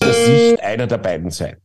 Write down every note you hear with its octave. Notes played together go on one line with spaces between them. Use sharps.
A#3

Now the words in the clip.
der Sicht einer der beiden Seiten.